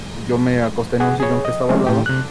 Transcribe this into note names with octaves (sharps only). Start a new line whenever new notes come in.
G#4 F#5
G#4 C#5
D#5
F3 G#3 A3 C#4 G4
A2 G4
C3 F#6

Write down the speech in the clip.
yo me acosté en un sillón que estaba al lado